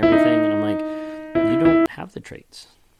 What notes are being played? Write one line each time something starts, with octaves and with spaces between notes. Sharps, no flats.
E4
D#4
E4
E4